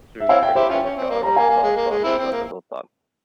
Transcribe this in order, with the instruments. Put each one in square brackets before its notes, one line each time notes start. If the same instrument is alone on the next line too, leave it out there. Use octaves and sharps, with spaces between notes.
[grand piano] E5
[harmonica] C4 E4 [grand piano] C#5 F5
[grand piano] E5 G5
[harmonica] E4 G4 [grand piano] C5 E5
[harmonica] C#4 F4 [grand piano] E5 G5
[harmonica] C#4
C4
A#3
[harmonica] G3 [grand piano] A#5
[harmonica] A#3 [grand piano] F5 G#5
[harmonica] A#3
G#3
A#3
G#3
C4 E4
C4
A#3